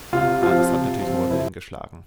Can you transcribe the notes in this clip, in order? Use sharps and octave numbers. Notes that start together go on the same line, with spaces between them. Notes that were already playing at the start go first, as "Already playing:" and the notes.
C3 F4
F3 C4 F4
C3
F3 C4
C3 E4